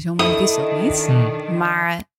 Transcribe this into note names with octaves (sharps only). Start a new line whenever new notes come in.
D#3 D4 E4 A4 D#6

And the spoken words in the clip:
Zo moeilijk is dat niet. Hmm. Maar